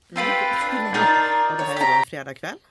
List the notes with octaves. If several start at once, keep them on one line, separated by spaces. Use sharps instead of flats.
C4 F4 G4 B4
D4
D#4 F4 A#4 D5
C#5
G4 A#5